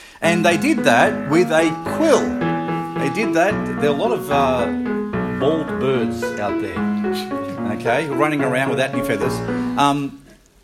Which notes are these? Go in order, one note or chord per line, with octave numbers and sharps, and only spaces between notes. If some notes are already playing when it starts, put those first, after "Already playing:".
G#2
G#2
B3
G#1
A#3
E3
G#1
B3
E3
E3
E3
E4
B1
A#3
F#3
E2
B3
G#3
B1
C#4
G#3
A#2
B4
E4
G#2
F#4
C#4
A#2
A#4
E4
C#3
C#3
C#4
A#1
B3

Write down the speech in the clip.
And they did that with a quill. They did that. There are a lot of uh, bald birds out there, okay, running around without any feathers. Um,